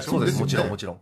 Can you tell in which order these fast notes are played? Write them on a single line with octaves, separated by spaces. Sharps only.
C4 F#3 C#3